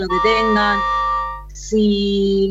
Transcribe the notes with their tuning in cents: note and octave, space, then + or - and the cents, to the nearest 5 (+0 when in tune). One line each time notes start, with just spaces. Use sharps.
C5 +20 A#5 +0 D6 +0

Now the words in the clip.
lo que tengan, si